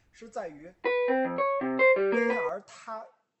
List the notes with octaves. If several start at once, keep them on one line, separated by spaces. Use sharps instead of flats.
B4
C4
F2
C#5
C3
C5
G3
A#3
B4